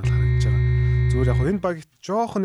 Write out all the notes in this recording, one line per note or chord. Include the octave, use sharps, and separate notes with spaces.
C#2 B2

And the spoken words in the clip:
бол харагдаж байгаа. Зүгээр яг энэ багт жоохон